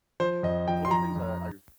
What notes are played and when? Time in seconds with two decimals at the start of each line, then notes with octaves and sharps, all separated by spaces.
0.20 F3 C5
0.43 F2 D#5
0.68 F3 G5
0.85 C6
0.91 F2 A#5
1.15 F2